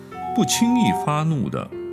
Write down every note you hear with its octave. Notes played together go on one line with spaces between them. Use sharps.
F#5
B3 F#4 G#5
A#5
F#5